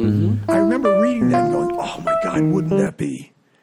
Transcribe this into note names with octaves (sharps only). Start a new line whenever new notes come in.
G#2
E4
D5
B2
F4
E5
D#3
G3